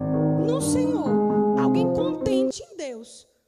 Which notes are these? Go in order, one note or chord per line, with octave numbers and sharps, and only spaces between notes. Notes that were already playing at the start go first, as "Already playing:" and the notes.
Already playing: G#1
D#3
D#3
G2
D#4
G#3
G#3
C3
F3
D#4
C4